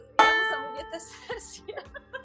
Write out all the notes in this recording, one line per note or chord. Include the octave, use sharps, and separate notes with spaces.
A4